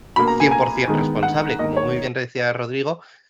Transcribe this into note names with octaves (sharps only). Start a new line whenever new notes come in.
B2 A#3 B5
A#5
G#5
G#5
D#3 G#3 B3
F#5
D#3 A#3 D#5
C#5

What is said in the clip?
100% responsable, como muy bien decía Rodrigo,